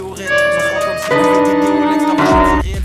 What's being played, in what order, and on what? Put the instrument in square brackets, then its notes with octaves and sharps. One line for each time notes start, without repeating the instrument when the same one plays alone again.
[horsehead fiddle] C#5 D5
D#5
[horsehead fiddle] D4 D#4 [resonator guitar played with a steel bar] B4 D#5
[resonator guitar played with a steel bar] F#2 F#3